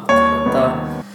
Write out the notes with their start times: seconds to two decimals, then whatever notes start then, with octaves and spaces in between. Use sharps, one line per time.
0.09 D#2 C#5
0.46 D#3 B3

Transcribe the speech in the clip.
Mutta tota,